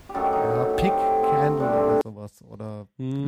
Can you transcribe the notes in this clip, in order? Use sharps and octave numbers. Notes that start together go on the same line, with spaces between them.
G4
F#2 D#3 A3 F#4
D#4
D#4
G4
C3 F#3 A3 G4
C4
G2 D3 A3 D4
C4